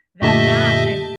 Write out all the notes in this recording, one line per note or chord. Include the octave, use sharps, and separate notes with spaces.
F#2 A#2 D3 A3 G4 D#5 E5 A5